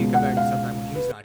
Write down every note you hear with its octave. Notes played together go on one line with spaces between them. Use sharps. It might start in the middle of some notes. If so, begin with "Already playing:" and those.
Already playing: C#2 B2 G#3
F#5
F5
B4